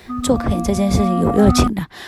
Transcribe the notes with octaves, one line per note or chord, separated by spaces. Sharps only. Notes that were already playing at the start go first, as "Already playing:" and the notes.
B3
B3
A#3
A#3
A#3
A#3
A#3
C4
B3